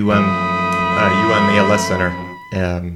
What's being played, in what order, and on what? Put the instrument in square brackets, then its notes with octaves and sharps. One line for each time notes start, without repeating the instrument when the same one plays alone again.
[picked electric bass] F#2 F3 [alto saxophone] A3 [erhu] B5 [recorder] D#6